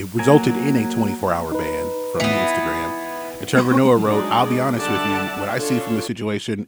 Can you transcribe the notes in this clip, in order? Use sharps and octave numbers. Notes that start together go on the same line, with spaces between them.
F#3 A#3 G#5
D#4 B4
E3 B3
F#3 G#3 D4 D#4 G#4 D5
D3 G3 D5 E5 F#5 A5
C#4 D4 F4 A4 C#5